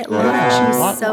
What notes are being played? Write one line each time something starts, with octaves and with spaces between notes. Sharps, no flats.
G#2
B2
B2